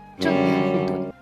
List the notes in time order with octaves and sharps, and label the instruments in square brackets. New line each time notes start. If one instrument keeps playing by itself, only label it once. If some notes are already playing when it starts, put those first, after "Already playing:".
[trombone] F#2 [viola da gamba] D3 G3 C#4